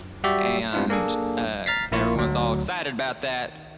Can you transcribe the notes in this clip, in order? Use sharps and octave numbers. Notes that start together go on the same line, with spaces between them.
G3 F#4 G4 D5 E5
G3 B3 C4 D4 E4 F4
A#3 D4 G#4 A4
A#5 F6 A6 B6 C7
A#1 A#3 E4 F4 C#6
D2 F#3